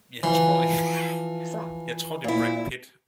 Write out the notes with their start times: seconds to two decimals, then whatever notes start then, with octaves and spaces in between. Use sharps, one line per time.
0.23 E3 F3
2.24 A#2 E4